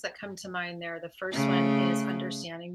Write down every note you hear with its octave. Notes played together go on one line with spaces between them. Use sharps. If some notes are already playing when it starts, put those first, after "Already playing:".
C#3 A3